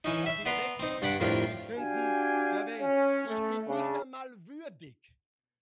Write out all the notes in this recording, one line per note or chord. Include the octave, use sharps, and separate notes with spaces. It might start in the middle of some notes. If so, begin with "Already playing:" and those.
E3 C#4 D#4
E5
B3 B4 D5 A#5 C6
C4 D#4
G2 D4 F#5 B5 D6
F2 A2 D4 F4 G4 A#4
D4 F#4 G4 F5 G5 G#5
C#4
A3
C#3 D4